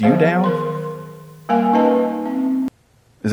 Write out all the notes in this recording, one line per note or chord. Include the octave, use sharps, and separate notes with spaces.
F3 F#3 B3 G#4 C5 F5
D#3 A#4 C6
G3 A#3 A#4 F5 G#5
C#4 D#4 B4 D#5 A5
C4 E5